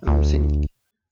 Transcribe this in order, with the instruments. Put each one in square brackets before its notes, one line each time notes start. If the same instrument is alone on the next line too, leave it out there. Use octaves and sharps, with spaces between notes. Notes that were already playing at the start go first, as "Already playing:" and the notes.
[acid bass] D2